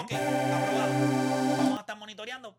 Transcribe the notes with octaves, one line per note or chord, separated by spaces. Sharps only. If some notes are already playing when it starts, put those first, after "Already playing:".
C3 D4 G5